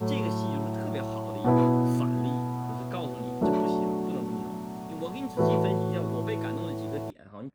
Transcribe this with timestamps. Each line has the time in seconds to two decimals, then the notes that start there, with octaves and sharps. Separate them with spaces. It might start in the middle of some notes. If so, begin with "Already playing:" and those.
Already playing: A2 F#3 A3
1.45 B2 B3 E4
3.41 F#3 A3 D4 F#4
5.37 A2 E3 A3 F#4 B4